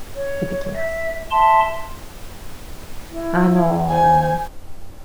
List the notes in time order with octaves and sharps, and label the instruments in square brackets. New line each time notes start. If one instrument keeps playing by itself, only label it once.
[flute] C#5
E5
[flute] E5 [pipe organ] A5 C6
[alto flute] E4
[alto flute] C5 [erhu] G#5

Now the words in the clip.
響きます。あの